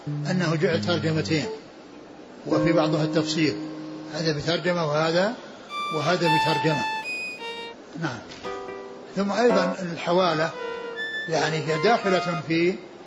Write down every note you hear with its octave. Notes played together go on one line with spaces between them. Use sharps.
D3
G#2
G2
A4
D#3 C5
D6
A5
A5
D#7
A#4
B3 G4
G4
F#3 C4 C#4 C5 E5
D#6
A#4 B4
A6
G#4 A#4
A#4 C6
F5 D#6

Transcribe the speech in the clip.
أنه جعل ترجمتين وفي بعضها التفصيل. هذا بترجمة وهذا وهذا بترجمة. نعم. ثم أيضا الحوالة يعني هي داخلة في